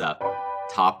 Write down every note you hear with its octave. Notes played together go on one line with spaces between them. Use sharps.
B4 D5 G5 B5